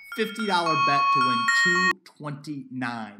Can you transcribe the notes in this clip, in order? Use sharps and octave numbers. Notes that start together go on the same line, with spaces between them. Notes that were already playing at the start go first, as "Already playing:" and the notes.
Already playing: C#7
F6
F6
C#6
C#6
F6
F6 A#6
C#6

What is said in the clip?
$50 bet to win 229.